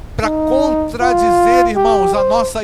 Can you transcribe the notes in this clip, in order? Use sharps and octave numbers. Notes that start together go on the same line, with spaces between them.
D#4
F4
G4
C5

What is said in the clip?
para contradizer, irmãos, a nossa